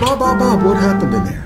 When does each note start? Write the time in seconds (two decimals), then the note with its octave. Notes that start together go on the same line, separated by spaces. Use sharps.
0.24 A2 G3 A#3 A#4
0.41 G4
0.57 A4
0.74 G4
1.15 G4